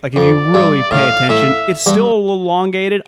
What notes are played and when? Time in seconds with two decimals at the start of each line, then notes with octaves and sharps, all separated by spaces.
0.16 F2 D5
0.54 G2
0.91 A2 F5
1.29 A2 E5
1.86 G2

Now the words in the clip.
Like if you really pay attention, it's still elongated.